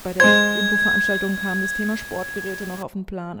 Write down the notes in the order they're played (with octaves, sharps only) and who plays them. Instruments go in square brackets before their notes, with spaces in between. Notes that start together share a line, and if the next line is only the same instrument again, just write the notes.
[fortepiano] G#3 C5 [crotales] G#6